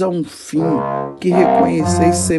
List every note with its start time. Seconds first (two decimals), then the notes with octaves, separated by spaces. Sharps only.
0.56 C#2
1.31 C2 A#3
1.79 F#2 F3